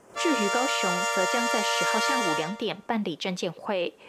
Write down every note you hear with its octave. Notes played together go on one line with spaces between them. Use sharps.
A#4 D5 F5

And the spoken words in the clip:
至于高雄，则将在十号下午两点办理证监会，